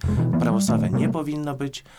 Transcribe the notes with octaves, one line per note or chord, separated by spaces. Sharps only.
F1 G#3
B2 D#3 E3
E3 A#3 B3
G3
A#2 D#3 A3
C3 G3 A3 A#3